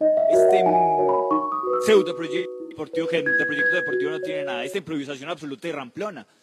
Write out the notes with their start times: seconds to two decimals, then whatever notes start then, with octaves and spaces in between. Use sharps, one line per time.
0.01 D#4 D#5
0.17 E5
0.33 F#4 A#4 C#5 E5
0.49 F#5
0.66 D#4 G#5
0.98 F#4 A#4 C#5
1.09 B5
1.31 D#4 C#6
1.52 D#6
1.63 F#4 B4
1.73 E6
1.96 D#4
2.28 F#4 B4
2.60 E4
2.93 B4
3.26 E4 G#6
3.58 B4 G#6
3.91 F#4
4.23 C#5
4.55 F#4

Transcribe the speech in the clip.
este mm, pseudo proyecto deportivo que de proyecto deportivo no tiene nada, esta improvisación absoluta y ramplona.